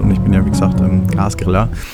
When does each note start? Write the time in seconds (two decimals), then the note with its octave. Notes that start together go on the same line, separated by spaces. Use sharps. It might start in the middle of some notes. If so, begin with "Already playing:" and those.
0.03 A#1 G#2 C#3 F#3
0.30 G1 D2 C#3 G#3
0.51 B2 F#3 C#4
0.75 D#2 G#2 F#3
1.09 E3
1.41 D#1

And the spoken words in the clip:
Und ich bin ja, wie gesagt, ähm, Gasgriller.